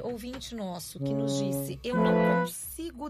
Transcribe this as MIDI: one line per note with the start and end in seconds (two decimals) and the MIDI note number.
0.98 1.72 49
1.94 2.43 53
1.94 2.33 57
1.94 2.43 71